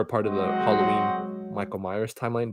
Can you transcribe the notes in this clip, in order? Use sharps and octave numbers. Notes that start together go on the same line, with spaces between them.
G#3 C4 F#4 C5 D#5 F#5
F#3
G#3
F#3
G#3
F#3
G#3
F#3
G#3
F#3
G#3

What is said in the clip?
a part of the Halloween Michael Myers timeline.